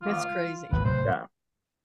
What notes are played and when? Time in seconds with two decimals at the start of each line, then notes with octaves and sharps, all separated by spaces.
0.02 F4
0.72 G#1 D#2 E3 B4
0.85 A2 C3 F#3 C5